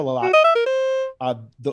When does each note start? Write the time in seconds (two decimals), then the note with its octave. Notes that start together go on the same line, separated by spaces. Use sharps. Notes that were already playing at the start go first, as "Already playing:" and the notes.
0.22 F#4
0.33 D#5
0.44 E5
0.55 A#4
0.66 C5